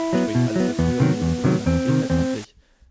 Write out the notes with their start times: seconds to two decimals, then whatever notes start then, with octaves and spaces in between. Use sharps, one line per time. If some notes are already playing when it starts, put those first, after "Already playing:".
Already playing: E4
0.13 F#3 B3
0.35 B2
0.56 F#3 B3
0.79 E2 B3
1.00 C3 D#3 F#3
1.22 E2
1.44 C3 D#3 F#3
1.66 E2 C4
1.88 C3 D#3
2.10 E2 C4